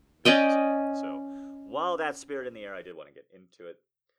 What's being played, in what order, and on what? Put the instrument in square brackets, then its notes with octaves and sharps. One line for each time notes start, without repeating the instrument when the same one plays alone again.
[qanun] C#4 D5 D#5 G5